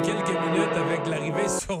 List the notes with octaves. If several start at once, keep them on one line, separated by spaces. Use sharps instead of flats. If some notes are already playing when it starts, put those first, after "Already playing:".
Already playing: C#3 E3 F#3 A3 C#4
F#3 C#4 E4 A4 C5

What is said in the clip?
quelques minutes avec l'arrivée sur